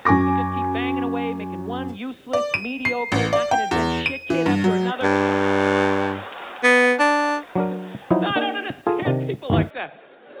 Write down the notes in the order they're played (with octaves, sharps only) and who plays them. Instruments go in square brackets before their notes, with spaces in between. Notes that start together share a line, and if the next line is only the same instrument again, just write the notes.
[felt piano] F#2 G#5 C#6 D6 A#6
[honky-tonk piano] D5
D#7
C7
A1
D5
G5
E2
D#7
E3
G2
F#3
[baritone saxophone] G2
B3
D4
[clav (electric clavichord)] F#3 D4 A#4
F3 F#3 D#4 E4
A#3 D4 D#4
F4 G#4 A4
C3 D#3 D4
G1 D#2 E3